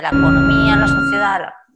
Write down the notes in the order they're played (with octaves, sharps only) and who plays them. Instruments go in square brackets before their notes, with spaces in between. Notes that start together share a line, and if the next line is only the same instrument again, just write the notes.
[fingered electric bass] F1 C#2 E3 [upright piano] C#4 [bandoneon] F6